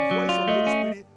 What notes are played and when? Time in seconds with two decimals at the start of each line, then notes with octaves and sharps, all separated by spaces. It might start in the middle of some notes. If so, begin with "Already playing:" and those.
Already playing: C#4 D5
0.11 F#3
0.29 F4
0.48 A3 D#5
0.67 C#4